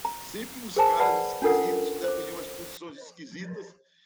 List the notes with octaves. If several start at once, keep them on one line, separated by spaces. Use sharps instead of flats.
A#5
G#4 A#4 C5 G#5 A5
B4 D5 F#5 A5 B5
C#4 D4 F4 A4 A#4 F#5
C5 D6